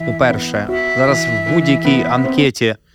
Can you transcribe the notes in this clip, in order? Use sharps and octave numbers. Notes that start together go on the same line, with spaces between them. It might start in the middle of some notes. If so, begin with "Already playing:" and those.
Already playing: E3 E5
B3
F#4 E5
E3
E3
B3
C4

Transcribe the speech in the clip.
По перше, зараз в будь-якій анкеті